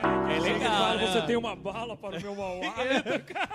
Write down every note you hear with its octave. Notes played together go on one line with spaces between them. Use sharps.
C2 D4 E4 F#4 A#4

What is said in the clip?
É, É, legal. fala, né? Você tem uma bala para o meu mau hálito.